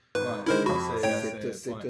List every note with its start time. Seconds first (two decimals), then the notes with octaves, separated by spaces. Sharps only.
0.15 G#1 B4
0.46 D3 D#3 G#3 E4 A#4 C5
0.66 F2 F#4 B5
1.03 A2 C#5 G5 D7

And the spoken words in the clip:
Ouais, je pense que c'est c'est ouais.